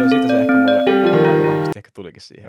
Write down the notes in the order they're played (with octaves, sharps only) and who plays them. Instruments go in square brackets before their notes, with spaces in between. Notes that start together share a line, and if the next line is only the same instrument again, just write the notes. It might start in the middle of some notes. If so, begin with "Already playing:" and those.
Already playing: [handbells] C4
A4
D5
C4
D5
[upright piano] G3 [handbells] A4
[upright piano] F3 [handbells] D5
[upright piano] D#3
[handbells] F4
F4